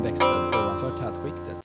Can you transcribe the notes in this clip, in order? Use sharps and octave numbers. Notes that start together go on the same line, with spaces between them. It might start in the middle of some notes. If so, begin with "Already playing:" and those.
Already playing: F2 D3 F3
G3 C4
G3 C4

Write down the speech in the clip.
växtbädd ovanför tätskiktet,